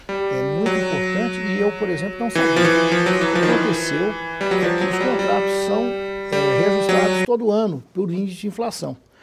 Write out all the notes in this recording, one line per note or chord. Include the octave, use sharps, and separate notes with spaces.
G3
F#3
E3
F3
E3
F3
F#3
E3
F3
D#3
E3
G3
F#3
F3
F#3
F#3
G3
G3
G3
F#3